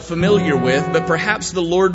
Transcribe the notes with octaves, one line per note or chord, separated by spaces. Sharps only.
G2 C#3 E3 F3 F#4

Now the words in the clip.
familiar with, but perhaps the Lord